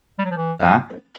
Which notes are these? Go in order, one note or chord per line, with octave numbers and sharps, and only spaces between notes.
G3
F#3
F3
E3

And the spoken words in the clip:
tá?